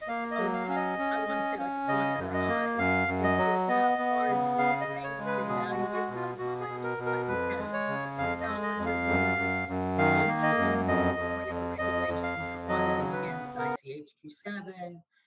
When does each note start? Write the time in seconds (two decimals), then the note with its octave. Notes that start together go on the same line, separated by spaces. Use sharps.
0.01 D#5
0.08 A#3 F5
0.31 D#5
0.38 F#3
0.53 F5
0.68 C#4 F5
0.76 D#5
0.99 C#4
1.28 C#4
1.58 C#4
1.88 C#3 D#5
2.18 F#2
2.34 D#5
2.48 A#3
2.78 F#2 F5
3.08 F#2
3.23 D#5
3.38 F#3
3.68 B3 D#5
3.98 B3
4.29 C#3
4.58 C#3 F5
4.81 D#5
4.88 C#3
5.04 C#5
5.19 G#3
5.26 B4
5.48 B2 G#4
5.71 F#4
5.79 G#3
5.94 F#4
6.08 B2
6.15 F4
6.38 B2 F#4
6.60 G#4
6.68 B2
6.83 A#4
6.98 B2
7.06 A#4
7.28 F2 B4
7.58 G#3
7.73 C#5
7.88 C#3
8.18 F2 F5
8.41 D#5
8.48 G#3
8.63 D#5
8.78 F2
8.86 F5
9.08 F#2
9.38 F#2
9.68 F#2
9.98 D#3 F5
10.28 A#3
10.43 D#5
10.58 F#2
10.88 F2 D#5
11.18 F2
11.48 F2
11.78 F2 D#5
12.08 F2
12.23 F5
12.38 F2
12.68 F#3 D#5
12.98 C#3
13.13 B4
13.28 B3
13.58 C#3 A#4